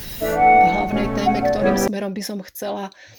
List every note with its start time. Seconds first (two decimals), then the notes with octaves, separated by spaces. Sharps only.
0.20 E3 A3 D4 A4 E5
0.38 F#5
0.90 B2 A3 C#4
1.26 F#5
1.43 D5
1.60 C#3 G3 B3 E4 G4 C#5